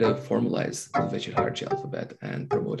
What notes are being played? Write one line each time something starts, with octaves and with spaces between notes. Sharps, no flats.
C3 D4 E4
A1 B3 D4 E5 F5 C#6
F#2 D3 A#3 E5 F#5
G4
G#4 F#5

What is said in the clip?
of formalize the Veqilharxhi alphabet and promote